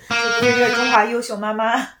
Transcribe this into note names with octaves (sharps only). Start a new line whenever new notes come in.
A#3
B3
A#3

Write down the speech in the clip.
就不是一个中华优秀妈妈。